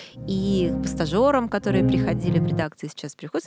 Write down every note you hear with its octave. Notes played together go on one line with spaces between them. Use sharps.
C2 A#2 D#3 C4
C2 B2 G#3 C4
A2 D#3 F3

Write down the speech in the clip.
и по стажерам, которые приходили в редакции, сейчас приходят.